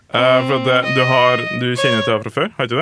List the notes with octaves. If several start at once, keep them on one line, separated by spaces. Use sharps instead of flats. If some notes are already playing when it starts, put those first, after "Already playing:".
C4
D#5
C#5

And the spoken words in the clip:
uh, for at det, du, har, du kjenner til henne fra før, har ikke du